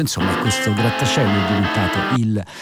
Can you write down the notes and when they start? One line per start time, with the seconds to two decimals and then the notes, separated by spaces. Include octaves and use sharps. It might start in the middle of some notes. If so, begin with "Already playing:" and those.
0.21 B2 D3 F3 A#3
0.46 C4
0.78 A3 C4 G#5
1.26 A3 D#4 F#4 G#4 E5 F5
1.65 D#4 E4 A4
1.95 G3 D#4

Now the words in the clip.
Insomma, è questo grattacielo Marcello è diventato il